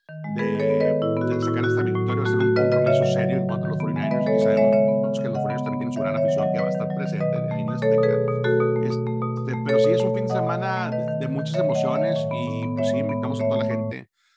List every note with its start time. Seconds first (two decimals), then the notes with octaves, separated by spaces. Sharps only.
0.09 D#3
0.24 G#3
0.39 B3 G#4 B4
0.55 D#3 A4 C#5
0.70 B3
0.80 D#3 B4 D#5
1.02 A2 E4
1.17 B3 F#4
1.32 A2
1.42 E4
1.48 A2
1.64 A2 F#4
1.79 F#3
1.95 A2
2.10 A2
2.26 A3 F#4
2.40 A3 F#4
2.56 C#3 B4 D#5
2.72 C#3 B4 D#5
2.87 C#3 C#5 E5
3.02 F#3
3.19 F#3
3.33 F#3
3.49 D#3
3.65 D#3
3.80 B3
3.96 G#3
4.02 E5
4.11 B3 B4 D#5
4.26 G#3 A4 C#5
4.41 B3 C#5 E5
4.57 G#3 C#5 E5
4.73 C#3 C#5 E5
4.88 B3
5.04 C#3
5.19 C#3
5.35 C#3 D#5 F#5
5.50 B3
5.66 B3
5.81 B3
5.96 D#3 C#5 E5
6.12 D#3
6.17 C#5 E5
6.28 F#3
6.38 F#3 D#5 F#5
6.59 F#3 B4 D#5
6.75 D#3
6.90 F#3
7.06 D#3
7.20 B2 B4 D#5
7.36 B2
7.51 A3
7.68 B2
7.82 A3 A4 C#5
7.98 B2
8.03 G#4 B4
8.14 B2
8.28 B2
8.44 A3 F#4 A4
8.61 B2
8.76 A3
8.91 B2
9.07 A3
9.22 B2
9.37 B2
9.53 A3
9.68 A3 A4 C#5
9.84 B2
10.00 A3
10.15 B2
10.30 B2 D#5 F#5
10.46 B2
10.61 B2
10.77 A3
10.92 D#3 B4 D#5
11.08 D#3
11.23 D#3
11.39 D#3
11.54 F#3 C#5 E5
11.69 A3
11.75 D#5 F#5
11.85 A3
11.96 C#5 E5
12.01 D#3
12.16 A2
12.31 B3
12.47 A2
12.63 B3
12.78 G#3 C#5 E5
12.94 A2
13.09 B3
13.25 A2
13.40 A3 C#5 E5
13.56 A3
13.71 A2